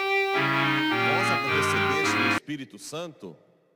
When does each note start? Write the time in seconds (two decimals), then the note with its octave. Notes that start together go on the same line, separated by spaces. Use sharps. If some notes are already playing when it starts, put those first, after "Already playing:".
Already playing: G4 G5
0.33 C#3 G3 C#4 E4 E5
0.62 D#4 D#5
0.90 A#2 A#3 C#4 G4 G5
1.18 G#4 G#5
1.46 G2 D#3 G#3 G4 G5
1.74 G4 G5
2.02 G#2 G3 A#3 C#4 E4 G#4 G#5